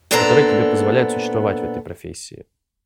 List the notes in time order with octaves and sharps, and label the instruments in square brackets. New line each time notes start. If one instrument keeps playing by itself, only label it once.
[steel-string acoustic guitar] A#2 B3 D4 A4 C5 A#5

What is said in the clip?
которые тебе позволяют существовать в этой профессии.